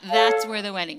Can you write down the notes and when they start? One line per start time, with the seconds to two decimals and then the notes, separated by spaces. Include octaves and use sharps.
0.09 A4 C#5 F5 A5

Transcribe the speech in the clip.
that's where the wedding